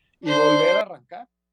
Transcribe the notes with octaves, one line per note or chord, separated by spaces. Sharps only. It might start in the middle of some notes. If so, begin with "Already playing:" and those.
D4 C5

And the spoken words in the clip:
y volver a arrancar.